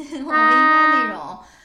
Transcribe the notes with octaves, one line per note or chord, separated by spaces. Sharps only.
D#4